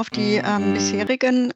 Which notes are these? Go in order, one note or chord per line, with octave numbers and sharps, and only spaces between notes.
B2
G2